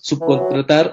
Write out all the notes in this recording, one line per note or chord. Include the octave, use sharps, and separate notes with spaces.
E3
F#3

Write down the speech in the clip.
subcontratar